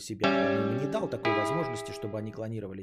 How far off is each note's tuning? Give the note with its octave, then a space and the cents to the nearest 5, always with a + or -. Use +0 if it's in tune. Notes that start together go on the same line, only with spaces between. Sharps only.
G3 +0 C#4 +0 E5 +35
E4 -15 G#4 -40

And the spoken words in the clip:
себя, Он им не дал такой возможности, чтобы они клонировали